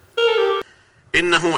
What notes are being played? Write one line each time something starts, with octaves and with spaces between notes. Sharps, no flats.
A#4
A4
G4